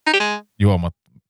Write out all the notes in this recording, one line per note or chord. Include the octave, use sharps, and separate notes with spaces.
D#4
G4
G#3